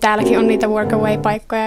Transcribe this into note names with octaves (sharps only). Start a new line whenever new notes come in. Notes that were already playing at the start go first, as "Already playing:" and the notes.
A3 C4 C#4 F#4 G4 A#4
A2 D3 G#3 A#3 B3